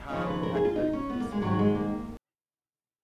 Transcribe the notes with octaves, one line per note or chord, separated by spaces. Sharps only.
D#2 C#3 F3 D#4
B4
A#4
G#4
F4
D#4
C#4
B3
A#3
G#3
G#2 D#3 F#3
G#3
A#3